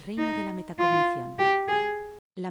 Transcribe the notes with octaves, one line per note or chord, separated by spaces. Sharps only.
D#4
F4
G4
G#4